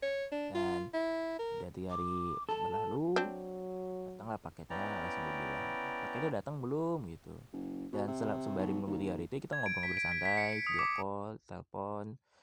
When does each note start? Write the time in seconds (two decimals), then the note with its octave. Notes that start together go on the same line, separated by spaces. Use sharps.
0.02 C#5
0.32 D4
0.55 F4
0.94 E4
1.39 A#4
1.90 D6
2.49 A4 A5
3.16 F#3 C4 D4
4.70 B3 C#4 E4 D5 G5 A#5
7.53 F#1
7.93 B2
8.08 C3
8.58 B1
8.87 D#2
9.53 G#6
9.66 D7
9.83 B6
9.97 D7
10.12 B6
10.25 B6
10.37 C#7
10.53 D7
10.67 D#6
10.79 D6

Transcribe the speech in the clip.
Dan udah tiga hari berlalu datanglah paketnya langsung gue bilang paketnya datang belum? gitu. Dan sembari menunggu tiga hari itu kita ngobrol-ngobrol santai video call telepon